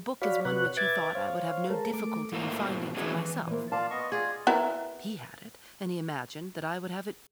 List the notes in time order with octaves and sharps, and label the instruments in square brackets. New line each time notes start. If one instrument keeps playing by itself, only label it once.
[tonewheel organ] F#4 C#5 D5 F5 B5
C3 F#4 B4 C#5 F#6
B4 E5 D6 G#6 A6
C5 C#5 F5
G#3 A4 A#4
A3 D6
[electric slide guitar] G#2 A3 A#3
G#2 B2
F#3 G#3 A3 B3 C#4 G#4
E3
[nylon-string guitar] E3 F3 A#3
[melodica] F4 D5 F5 [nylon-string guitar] A5
[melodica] B3 D#5 C#6
[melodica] F4 D5 [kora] G#4
[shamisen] B3 E4 A#4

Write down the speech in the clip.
book is one which he thought I would have no difficulty in finding for myself. He had it, and he imagined that I would have it